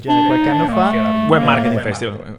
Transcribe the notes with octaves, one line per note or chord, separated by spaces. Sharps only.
D4
D#4
D4
A#3
A3
A3
A#3
A#3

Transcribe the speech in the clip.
genere, qualche anno fa. Web Marketing eh, Festival.